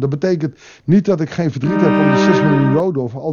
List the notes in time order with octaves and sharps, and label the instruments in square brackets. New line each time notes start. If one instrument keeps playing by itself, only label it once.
[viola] G3 D#4